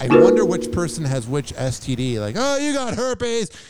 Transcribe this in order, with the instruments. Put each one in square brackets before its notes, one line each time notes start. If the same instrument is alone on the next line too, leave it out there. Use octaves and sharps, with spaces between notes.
[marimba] A#3 D#4 F4 F#4 A#4 B4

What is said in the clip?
wonder which person has which STD. Like, oh, you got herpes,